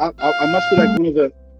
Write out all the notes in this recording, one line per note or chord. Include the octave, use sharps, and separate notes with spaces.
F5
G3 A3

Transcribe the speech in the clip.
I, I, I must be like one of the